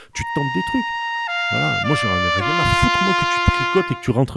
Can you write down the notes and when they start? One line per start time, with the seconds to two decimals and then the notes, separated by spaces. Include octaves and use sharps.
0.16 A#5
1.28 F5
1.85 D5
2.41 F4